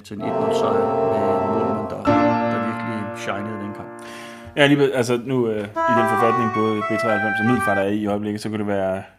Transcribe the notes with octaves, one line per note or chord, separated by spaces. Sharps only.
F#2 C3 A3 A#3 C4 E5
A#2 D4 E6
E4
G4
F#4
C#6
E5
G5
G4
G5